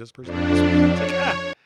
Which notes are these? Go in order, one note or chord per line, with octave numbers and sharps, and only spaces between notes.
F2 D4
C#5